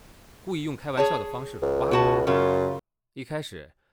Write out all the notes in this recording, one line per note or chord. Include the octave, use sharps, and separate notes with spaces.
G#4 C#5 A5
C#2
B2 F#4 A5
F#2 C#3 F4